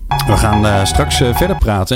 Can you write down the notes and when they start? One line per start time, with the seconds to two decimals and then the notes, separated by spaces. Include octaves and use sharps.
0.11 C#3 G#5
0.26 B3
0.32 G#5
0.42 D#2
0.53 G#5
0.58 B3
0.73 B3 F#5
0.89 D#2
0.94 F#5
1.04 C#3
1.15 F#5
1.21 D#2
1.36 G#5